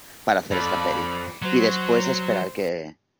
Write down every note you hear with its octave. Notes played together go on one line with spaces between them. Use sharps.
F2 D5 B5
F#3 C5